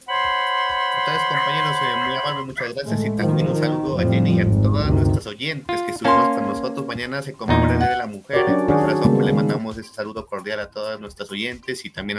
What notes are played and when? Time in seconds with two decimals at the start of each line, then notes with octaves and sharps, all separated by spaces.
0.08 C5 C#5 F#5 B5 C6
2.84 A2 G#3 A3
3.17 D#3 F3
3.50 D#3
3.96 F2 A2 F3 G3
4.45 G#1
4.85 D2 G2 C3 D#3
5.69 F4
6.04 A#3 C#4 F5 G#5 A5 C6
7.48 E2 A#2 D#4
7.81 F#5
8.33 F#4 G4 A#4 C#5 D5
8.47 F#3 C#4 D4
8.68 D#3 D4 F#4 G#4 C#5 D5
9.05 C#3 G3 G#3 A#3 B3
9.33 D#3 G#3